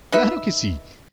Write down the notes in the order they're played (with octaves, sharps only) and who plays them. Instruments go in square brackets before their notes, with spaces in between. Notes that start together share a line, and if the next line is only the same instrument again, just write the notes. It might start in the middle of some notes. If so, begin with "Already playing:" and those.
[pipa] D#4 B4 E5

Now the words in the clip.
Claro que sí,